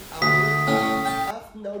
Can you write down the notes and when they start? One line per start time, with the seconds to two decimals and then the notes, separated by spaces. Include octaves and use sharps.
0.22 D2 D#6 B6
0.67 A2 C#4
1.05 G5 A5